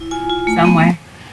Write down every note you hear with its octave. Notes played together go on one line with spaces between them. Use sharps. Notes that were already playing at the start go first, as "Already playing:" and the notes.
Already playing: E4
F4 G#5
F4
A3
B3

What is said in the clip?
somewhere.